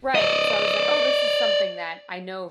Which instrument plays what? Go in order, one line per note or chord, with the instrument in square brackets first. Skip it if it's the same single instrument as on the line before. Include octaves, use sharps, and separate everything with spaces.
[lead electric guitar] D5 D#5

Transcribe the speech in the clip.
Right. So I was like, oh, this is something that I know